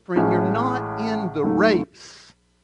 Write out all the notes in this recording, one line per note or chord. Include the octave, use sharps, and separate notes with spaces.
A1 A2 G#3 C#4
D#2 D#3 F#3 A3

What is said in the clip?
Friend, you're not in the race